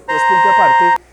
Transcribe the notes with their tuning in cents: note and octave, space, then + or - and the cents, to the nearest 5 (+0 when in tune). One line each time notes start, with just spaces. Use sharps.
C5 +0 A#5 +0